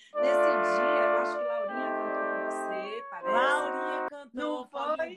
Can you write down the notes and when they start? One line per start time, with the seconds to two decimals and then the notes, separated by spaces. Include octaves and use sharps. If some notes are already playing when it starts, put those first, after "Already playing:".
0.15 A3 D4 F4 D5
0.53 D5
1.30 D5
1.69 A3 C4 D#4 G4
2.06 D5
2.45 D#5
2.83 C#5
3.22 C4 D#4 F#4 C5